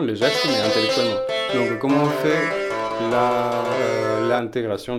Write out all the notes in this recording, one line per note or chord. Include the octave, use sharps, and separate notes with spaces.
A3
B3
C4
A3
B3
C4
A3
G3
D3
D3
C3
E3
G3
A2
A2
B2
B2
B2
B2
C3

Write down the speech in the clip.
les gestes, mais intellectuellement. Donc, comment on fait euh, l'intégration